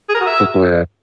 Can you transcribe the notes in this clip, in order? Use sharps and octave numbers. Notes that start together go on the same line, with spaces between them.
G#4
A#4
F#4
E5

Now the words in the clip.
co to je,